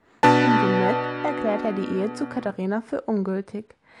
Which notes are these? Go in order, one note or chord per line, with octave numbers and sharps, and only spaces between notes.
B2 D4 B4 A5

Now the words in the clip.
Und somit erklärte er die Ehe zu Katharina für ungültig.